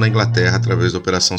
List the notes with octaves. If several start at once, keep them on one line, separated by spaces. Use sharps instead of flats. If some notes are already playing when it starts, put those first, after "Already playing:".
Already playing: A#2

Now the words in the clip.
da Inglaterra através da Operação